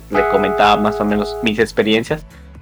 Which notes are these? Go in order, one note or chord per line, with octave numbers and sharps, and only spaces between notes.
G#4 E5 F#5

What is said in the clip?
Le comentaba más o menos mis experiencias.